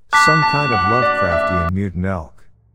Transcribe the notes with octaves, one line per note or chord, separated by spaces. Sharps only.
A5 D6 F#6 B6
A5
F#5
D5
E5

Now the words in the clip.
some kind of Lovecraftian mutant elk.